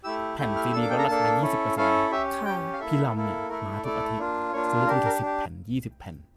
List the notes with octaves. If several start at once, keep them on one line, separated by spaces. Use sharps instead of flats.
A3 E4 G4 E6
A3 E4 G4 G6
F6
A#3 D4 A4 E6
D6
G5
A#5
A#3 D4 A4 A5
C#4 E4 A4
C#4 E4 A4 F5
C#4 G4 E5
C#4 G4 G5
F5
A#3 E4 A4 E5
A#3 E4 A4
A3 E4 A4 A#4
A3 E4 A4 D5
A#3 D4 F4
A#3 D4 F4 C#5
D4 G4 A#4
A#4
D4 G4